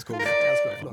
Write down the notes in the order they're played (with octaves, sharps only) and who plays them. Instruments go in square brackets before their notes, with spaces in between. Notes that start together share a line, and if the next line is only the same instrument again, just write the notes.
[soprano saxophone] F4
A#4
D5